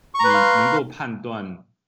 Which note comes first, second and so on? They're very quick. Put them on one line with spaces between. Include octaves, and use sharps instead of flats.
C#6 A#5 B4 C6 F5